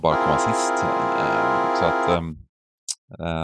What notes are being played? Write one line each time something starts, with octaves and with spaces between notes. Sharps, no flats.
C4 E4 F4 G#4 A#4